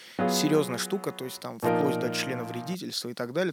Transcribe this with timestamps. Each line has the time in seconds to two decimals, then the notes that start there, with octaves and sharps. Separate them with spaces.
0.19 F#3 B3 F4 G#4
1.63 A#2 F3 A#3 D#4 A#4